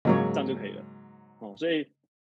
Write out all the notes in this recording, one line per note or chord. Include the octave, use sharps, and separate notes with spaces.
G#2 C#3 F#3 A#3 C#5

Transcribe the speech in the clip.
这样就可以了。哦，所以